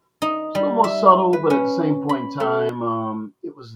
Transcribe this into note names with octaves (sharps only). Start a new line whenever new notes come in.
D#4
G3
E5
B4
C#4
B5
A3